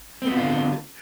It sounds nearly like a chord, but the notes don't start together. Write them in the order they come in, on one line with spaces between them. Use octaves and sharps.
C4 B3 F#4 F4 D3